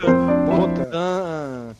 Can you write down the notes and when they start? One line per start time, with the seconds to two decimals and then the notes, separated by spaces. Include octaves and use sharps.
0.03 A#4
0.07 F2 C4 C5
0.28 D4 D5
0.50 F2 E4 E5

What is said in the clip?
Botan. Né? Botan, Botan.